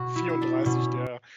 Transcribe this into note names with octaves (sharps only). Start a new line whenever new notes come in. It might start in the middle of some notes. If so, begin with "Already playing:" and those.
Already playing: B2 F#4
E4
E4
D4
B2 C#4